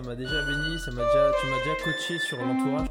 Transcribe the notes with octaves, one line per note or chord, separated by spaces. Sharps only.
F#6
D5
C5
A6
C4